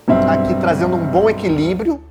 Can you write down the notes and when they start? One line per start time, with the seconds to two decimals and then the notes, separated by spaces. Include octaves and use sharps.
0.08 B1 G2 C4 E5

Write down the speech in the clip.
aqui trazendo um bom equilíbrio.